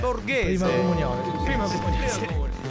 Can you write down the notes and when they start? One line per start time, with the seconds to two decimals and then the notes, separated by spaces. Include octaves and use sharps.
0.64 G2 E3 F3 D4 A4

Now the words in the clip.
borghese. Prima comunione? Prima comunione. prima comunione.